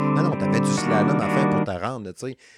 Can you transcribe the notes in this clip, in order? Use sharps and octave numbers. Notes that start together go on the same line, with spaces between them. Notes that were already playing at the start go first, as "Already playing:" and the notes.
Already playing: D3 G3 C4
D3 G3 C4
D#3 G3 A#3 D4 F#4
D#3 G3 A#3 D4 F#4